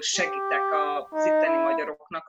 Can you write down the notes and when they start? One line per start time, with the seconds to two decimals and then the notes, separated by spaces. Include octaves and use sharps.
0.16 G4
1.13 D#4
1.46 E4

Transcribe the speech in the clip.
segítek az itteni magyaroknak,